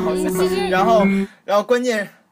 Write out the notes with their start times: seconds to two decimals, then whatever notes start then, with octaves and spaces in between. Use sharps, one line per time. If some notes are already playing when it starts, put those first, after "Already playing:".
Already playing: F#3
0.35 F#3
0.78 F#3
1.00 G3